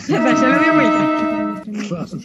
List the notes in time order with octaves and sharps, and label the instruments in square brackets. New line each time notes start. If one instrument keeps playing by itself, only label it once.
[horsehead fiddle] D#4 E5